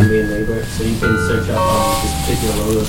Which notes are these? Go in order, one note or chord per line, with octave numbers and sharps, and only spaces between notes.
D#4 G#6
F#1
D1 F#2 A4 F6 F#6
C#5 A#5 C#6
D#2 G5
C#2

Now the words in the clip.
humane labor. So you can search up um this particular logo.